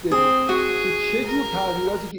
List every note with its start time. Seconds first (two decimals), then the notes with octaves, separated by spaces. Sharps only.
0.11 C4 G#4
0.49 F#4 G#4
1.25 A#4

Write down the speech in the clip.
بدید که چه جور تغییراتی که